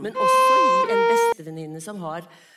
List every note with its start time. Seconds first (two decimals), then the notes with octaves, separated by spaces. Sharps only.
0.19 C5
0.87 A#4